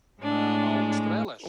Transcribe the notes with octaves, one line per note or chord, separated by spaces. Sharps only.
A2 G#3 D4